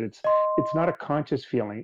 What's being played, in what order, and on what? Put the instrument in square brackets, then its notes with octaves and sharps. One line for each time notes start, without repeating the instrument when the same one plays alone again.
[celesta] D#5 C6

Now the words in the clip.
it's it's not a conscious feeling.